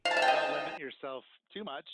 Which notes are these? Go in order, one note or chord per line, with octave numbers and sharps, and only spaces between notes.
F5
A5
E5
G5
D#5